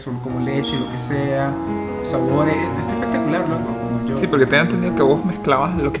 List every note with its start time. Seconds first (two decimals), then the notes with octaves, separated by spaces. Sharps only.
0.08 B2
0.28 E2
0.47 A#3
0.68 D#4
0.87 B2
1.08 E2
1.28 E3
1.47 F#2
1.67 G#3
1.88 B3
2.07 E3
2.28 F#2
2.48 F#3
2.68 A#2
2.88 A#3
3.09 E4
3.28 F#3
3.48 A#2
3.68 A#3
3.89 A#2
4.08 D#4
4.29 A#2
4.49 A#3
4.68 A#2
4.88 E3
5.09 G#2
5.29 G#3
5.49 G#2
5.69 E3